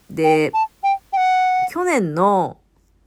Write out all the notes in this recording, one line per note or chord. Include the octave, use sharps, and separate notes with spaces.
G5
A5
G5
G5
F#5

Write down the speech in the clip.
で、去年の